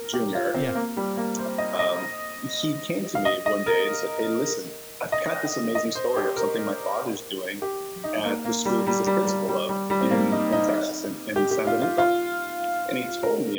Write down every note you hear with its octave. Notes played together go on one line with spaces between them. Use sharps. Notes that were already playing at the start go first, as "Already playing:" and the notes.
Already playing: A#4
G4
F4
C4
A#3
G3
A#3
C5
D#5
D#5
F5
D#5
D#5
A#4
D#5
D#5
C5
G4
A#4
G4
D#4
A#3
A#3
G3
G3
G3
G3
G3
G3
G3
C4
A#3
D#4
D#4
G4
G4
F4
F4
F4
A#4